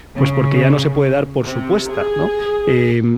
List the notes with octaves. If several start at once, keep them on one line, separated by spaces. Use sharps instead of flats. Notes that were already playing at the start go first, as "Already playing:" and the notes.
C#3
C3
G#4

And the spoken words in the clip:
pues porque ya no se puede dar por supuesta, ¿no? Eh,